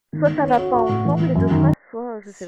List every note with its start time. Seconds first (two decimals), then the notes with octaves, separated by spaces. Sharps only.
0.13 D#3
0.28 D#3
0.44 C#5
0.58 F#4
0.74 F#4
0.89 A2
1.05 E3
1.20 E3
1.35 F#2
1.51 D#3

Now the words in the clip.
Soit ça Oui. va pas ensemble, les deux phrases, soit je sais Si.